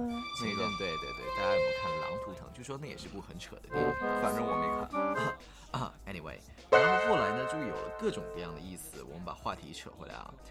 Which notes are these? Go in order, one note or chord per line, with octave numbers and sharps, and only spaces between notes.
D6
C5
D#2 B2 D3 C5
G#3 B3
C#6
G3 C#4 D4 D6
A3 G#4 C5
A4 C5 D#5 F#5 F#6 C7